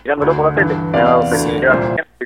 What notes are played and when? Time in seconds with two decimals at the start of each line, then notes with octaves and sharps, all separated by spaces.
0.17 D2 D3
0.55 G2 E3
0.94 E2 C3 E3 D5 F5
1.31 D2 D3
1.69 C2 A#2 C5 E5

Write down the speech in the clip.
mirándolo por la tele. Me ha dado felicidad sí.